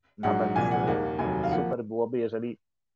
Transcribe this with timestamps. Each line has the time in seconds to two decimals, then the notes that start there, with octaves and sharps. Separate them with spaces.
0.23 A#1 G#2 F#3 F#5
0.55 C2 A#2 F3 G#5
0.71 F#5
0.87 D#2 D#3 A#3 F#5
1.19 F1 D#2 D#3 F#3 G#5
1.43 F5
1.51 F3 A#3 F#5